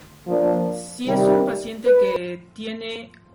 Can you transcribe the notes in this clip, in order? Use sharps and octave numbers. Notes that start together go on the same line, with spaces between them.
F3 A#3 D4
C3 D#3 G3
B4